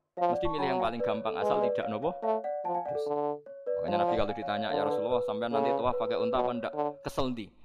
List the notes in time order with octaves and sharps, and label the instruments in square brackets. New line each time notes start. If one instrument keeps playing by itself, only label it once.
[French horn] F3 [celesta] C#5 F5
[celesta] D5 F#5
A5 C#6
[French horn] F#3 [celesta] G#5 B5
[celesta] F5 G#5
B4 D5
C#5
A4
[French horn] G#3 [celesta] B4
[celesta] B4 D5
C#5 F5
C#5 F5
[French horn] A3 [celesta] C#5 F5
[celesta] D5 F#5
[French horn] F3 [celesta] F#5 A5
[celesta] F5 G#5
D5 F#5
A4
[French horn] D3
[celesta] C#5
B4 D5
[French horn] F3 [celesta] C#5 F5
[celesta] D5 F#5
F5 G#5
C#5 F5
C#5 F5
[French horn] D3 [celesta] C#5 F5
[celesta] B4 D5
B4
[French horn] C#3 [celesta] A4
[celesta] B4
C#5
B4
B4
B4
[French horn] B2 [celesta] C#5
[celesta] C#5
[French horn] D3